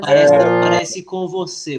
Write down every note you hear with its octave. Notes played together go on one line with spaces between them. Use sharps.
A#2 F3 F4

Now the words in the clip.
Parece, parece com você.